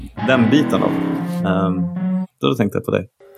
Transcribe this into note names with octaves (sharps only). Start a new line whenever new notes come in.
G#2 F#3 G#5
G#3 B3 E4
F3 C#4 D#4
F3
F#3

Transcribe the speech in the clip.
den biten av det. Um, då tänkte jag på det.